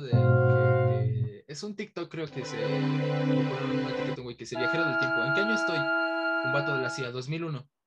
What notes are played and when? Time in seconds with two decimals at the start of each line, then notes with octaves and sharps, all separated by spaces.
0.13 G#2 B2 F#4 C5 F5
2.27 D3 C4 B4
4.55 E4 G#5 F6